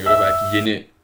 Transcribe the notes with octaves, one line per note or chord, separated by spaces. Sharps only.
E5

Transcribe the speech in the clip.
göre belki yeni